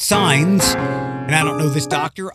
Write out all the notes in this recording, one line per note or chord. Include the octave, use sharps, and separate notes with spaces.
A#2 C#3 F3 A3 A#3 D6
D#2 G#2 C4 C5
G#2 C3 C4 C#4
D4 G#4 D6
F#4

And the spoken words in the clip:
signs. And I don't know this doctor.